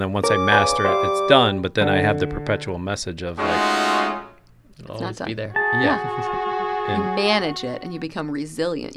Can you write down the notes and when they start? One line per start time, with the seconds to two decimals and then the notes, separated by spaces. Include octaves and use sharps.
0.24 C#4 A#4 D6
0.52 C#3 B4 D5 G#5
0.85 G3 C5 E5 F5
1.81 D3
3.39 G#3 A3 C#4 D#4 F4 F#4
5.56 F#4 G#4 A5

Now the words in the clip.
then once I master it, it's done. But then I have the perpetual message of like, It'll not always be there. yeah. you and manage it and you become resilient.